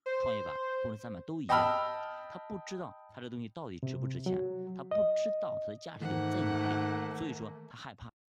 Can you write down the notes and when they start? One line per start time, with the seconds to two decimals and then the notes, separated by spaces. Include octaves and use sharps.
0.06 C5
1.49 D#5 G5 A5 B5 E6 F6
3.83 C3
4.26 F#3
4.91 D#5
6.02 G#2 D#3 E3 A3 A#3 F#5